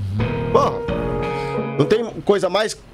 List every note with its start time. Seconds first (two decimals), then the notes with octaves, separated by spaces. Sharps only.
0.19 D#1 F2 C3 B3 A#4
0.88 F1 A#1 G#4 C#5 D5 D#7
1.22 C#3 A#5
1.54 G#3 B4